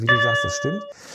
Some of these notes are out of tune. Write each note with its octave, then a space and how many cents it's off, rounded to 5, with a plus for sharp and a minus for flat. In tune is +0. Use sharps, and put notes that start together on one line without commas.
D5 -35